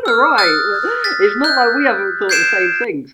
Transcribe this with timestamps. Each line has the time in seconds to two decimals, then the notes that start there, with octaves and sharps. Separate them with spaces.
0.05 E6 F6
0.38 D#6 F#6 A6
1.04 A6 B6
1.44 F#6 G6
2.29 G6 G#6 C7 D7 E7